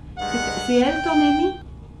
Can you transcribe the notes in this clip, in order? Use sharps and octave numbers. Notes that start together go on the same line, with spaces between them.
G2 D#3 G#3 F#5
G5